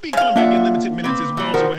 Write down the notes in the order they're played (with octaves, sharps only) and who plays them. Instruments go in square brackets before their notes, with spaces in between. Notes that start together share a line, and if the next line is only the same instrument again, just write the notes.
[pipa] C#3 F5
[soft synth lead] A#3 [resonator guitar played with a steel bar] D4 E5 F#5 [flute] F4
[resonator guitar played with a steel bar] C4 B4 [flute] D6
[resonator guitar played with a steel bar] E3 G3
[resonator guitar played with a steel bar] D#3 F3 F#4 [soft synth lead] A#4 [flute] C5